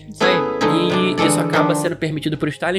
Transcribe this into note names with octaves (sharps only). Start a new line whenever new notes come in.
A3 B3 C#4 E4 G#4 B4
D3 F3 G#3 A3 D#4 E4
C3 G3 D4
D3 E3 G#3 A4 D5
D#3 F3 D4